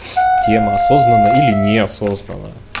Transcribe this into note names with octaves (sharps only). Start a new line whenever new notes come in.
F#5
F5
E5